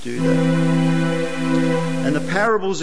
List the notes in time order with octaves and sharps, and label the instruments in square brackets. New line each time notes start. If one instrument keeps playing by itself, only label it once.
[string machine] E3 C4 B4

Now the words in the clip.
do that? And the parables